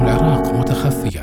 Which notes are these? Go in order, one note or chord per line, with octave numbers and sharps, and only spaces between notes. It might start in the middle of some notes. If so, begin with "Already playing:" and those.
Already playing: C2 A#2 F3 A3 C#4 F#4 F#5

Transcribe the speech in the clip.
العراق متخفيا